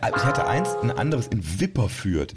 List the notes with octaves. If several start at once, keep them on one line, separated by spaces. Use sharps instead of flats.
E3 F3 F4 G#4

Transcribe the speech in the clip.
ich hatte eins, ein anderes in Wipperfürth.